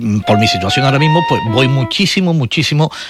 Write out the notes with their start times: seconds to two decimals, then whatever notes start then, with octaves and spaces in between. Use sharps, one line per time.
0.24 F5
0.68 F#5
0.99 A#5
1.49 E4